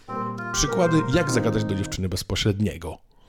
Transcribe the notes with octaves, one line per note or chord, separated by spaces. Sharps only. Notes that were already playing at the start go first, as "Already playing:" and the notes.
A#2 G3 A#3 C4
F4
G4
A#2 G3 A#3 A#4
C5
A#4
F4
D#3 C4 D#4 F4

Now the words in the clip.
Przykłady, jak zagadać do dziewczyny bezpośredniego.